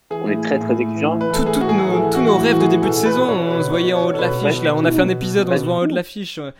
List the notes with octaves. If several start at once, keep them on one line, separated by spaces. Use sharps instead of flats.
E3 G#4
A2
A2
A2
A2
E3
A2
B4
E3 A4
A2 G#4
F#4
A2 G#4
E3
A4
E3
E3 F#4
F#4
A2 E4
E3 F#4
G#4
E3
B2 A4
B2
B4
B2
C#5
B2
B2 B4
B2
C#5
B2
C#5
B2
A4
B2 B4
B2
B2
B2
B2
B2
B2
B2
B2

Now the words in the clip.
on est très très exigeant. toutes nos, tous nos rêves de début de saison, on se voyait en haut de l'affiche. Là, on a fait un épisode, on se voit en haut de l'affiche.